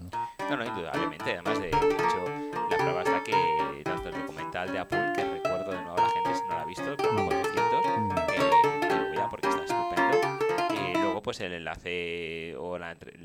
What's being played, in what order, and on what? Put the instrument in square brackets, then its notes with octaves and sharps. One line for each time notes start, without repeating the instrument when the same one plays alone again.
[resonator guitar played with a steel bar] A#2
G3 D4
A2
E3 A3 D4
A2
E3 A3 D4
D3 A#4
A4
G4
F3 A#3 A4
D3
F3 A#3
A4
C#3 G4
G3 A#3 C#4 A4
C#3 A#4
G3 A#3 C#4
E3 G4
G3 C#4
E3
G3 C#4
D3 F4
A3 C#4 G4
D3 E5
A3 C#4
A#2 A#4
F3 C#4
A#2
F3 C#4
G4
A#2 A4
G4
F3 C#4 G4
A4
A#2 A#4
F3 C#4
D3
E5
D5
F3 A3 C#4 C#5
A#4
D3 A4
F4
F3 A3 C#4 G4
A#2
G3 A#3 C#4 G4
A#2 F4
G3 A#3 C#4 F4
A4
C#3 G4
A4
F3 A#3
F4
E4
C#3 F4
E4
F3